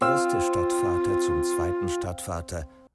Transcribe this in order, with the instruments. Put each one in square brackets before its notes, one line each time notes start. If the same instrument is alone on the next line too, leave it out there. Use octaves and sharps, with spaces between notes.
[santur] C4 F5 E6 [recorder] F4